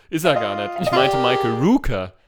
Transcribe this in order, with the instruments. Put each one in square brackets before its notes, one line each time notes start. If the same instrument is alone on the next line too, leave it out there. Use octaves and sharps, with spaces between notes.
[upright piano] F5
[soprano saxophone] F4 [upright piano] D#5
[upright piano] F5
D#5
[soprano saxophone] F4
[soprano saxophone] G4 [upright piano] D5
[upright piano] A#4
G#4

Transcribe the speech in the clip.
Ist er gar nicht. Ich meinte Michael Rooker.